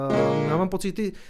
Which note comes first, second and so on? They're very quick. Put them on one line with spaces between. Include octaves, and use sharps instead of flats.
G#3 A#2 A#3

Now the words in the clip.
Ehm, já mám pocit, ty,